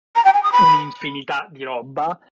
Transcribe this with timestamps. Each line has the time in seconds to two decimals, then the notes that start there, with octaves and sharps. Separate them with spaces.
0.16 A#5
0.25 G5
0.34 G#5
0.43 D#6
0.52 B5